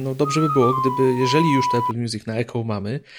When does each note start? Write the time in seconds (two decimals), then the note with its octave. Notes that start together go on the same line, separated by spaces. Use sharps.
0.25 D#6
0.37 E6
0.49 D#6
0.61 D6
0.73 C6
0.88 B5
1.04 A#5
1.21 B5